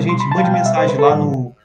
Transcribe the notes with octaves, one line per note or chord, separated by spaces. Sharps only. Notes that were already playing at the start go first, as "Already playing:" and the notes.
Already playing: B2 G3
C6
B5
A5
F5
B2 G3 G5
F5
E5
C5
B4
A4
A2 E3 G3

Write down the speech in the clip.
gente, mande mensagem lá no